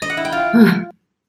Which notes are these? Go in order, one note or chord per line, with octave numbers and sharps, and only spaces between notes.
D#5
F#5
E4
G5
F4